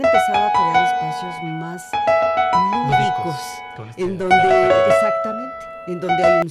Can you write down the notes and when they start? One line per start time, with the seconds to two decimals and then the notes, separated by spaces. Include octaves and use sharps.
0.04 E5
0.14 F#5
0.34 G#5
0.54 B5
0.74 F#5
1.93 G#5
2.07 E5
2.22 E5
2.37 F#5
2.53 B5
2.73 G#5
2.92 F#5
4.31 F#5
4.51 E5
4.70 C#5
4.90 E5
6.09 F#5
6.24 E5